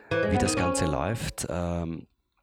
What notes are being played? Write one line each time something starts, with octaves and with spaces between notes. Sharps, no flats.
E3
G#3
B3
D#3
C#4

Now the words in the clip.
wie das Ganze läuft, ähm,